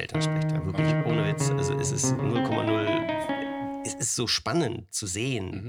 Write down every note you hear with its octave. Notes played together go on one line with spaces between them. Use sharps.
D#3
D#3
D#3
C#3
C3
C#3
C4
D#4
E4
E4
D#4
C#4